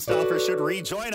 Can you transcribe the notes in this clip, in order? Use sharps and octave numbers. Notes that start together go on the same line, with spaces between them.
F#4 A4 B4 C#5 D5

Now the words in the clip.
Stauffer, should rejoin